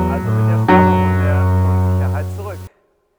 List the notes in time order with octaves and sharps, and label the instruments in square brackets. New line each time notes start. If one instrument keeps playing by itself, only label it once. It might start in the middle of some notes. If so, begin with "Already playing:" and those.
Already playing: [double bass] E2 [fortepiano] F#3
[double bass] A2
[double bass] F#2 [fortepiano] F#3